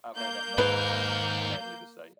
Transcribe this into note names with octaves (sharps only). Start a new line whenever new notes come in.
A#3 G6
D#2 G#2 A#4 B4